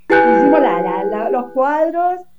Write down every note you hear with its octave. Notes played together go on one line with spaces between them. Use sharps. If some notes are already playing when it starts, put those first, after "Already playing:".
E4 G4 B4 G#5 F#6 G6